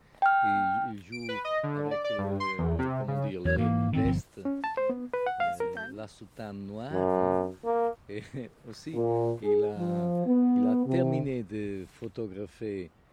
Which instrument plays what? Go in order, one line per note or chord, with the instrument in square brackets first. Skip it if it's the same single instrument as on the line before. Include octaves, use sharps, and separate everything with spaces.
[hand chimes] G5 F6
[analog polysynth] D7
B4
D#5
D3
D5
D5
G2
C6
E2
C3
C#3
[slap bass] E2 [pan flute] C#5
[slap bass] G#2 E3 [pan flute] A#3
[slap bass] G#2 D#3 [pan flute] C4
[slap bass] G1 C3 F3
[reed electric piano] C#4
A5
C5
B3
B4
F#5
F5
A#4
G6
[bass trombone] F#2
A#3
[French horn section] A#2
G#4
F3
B3
C3